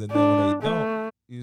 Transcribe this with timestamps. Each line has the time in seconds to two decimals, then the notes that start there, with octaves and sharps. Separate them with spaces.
0.11 D4
0.63 A3